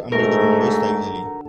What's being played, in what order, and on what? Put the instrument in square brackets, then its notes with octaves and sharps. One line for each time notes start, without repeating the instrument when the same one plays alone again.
[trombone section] G#2 A3 [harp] A#4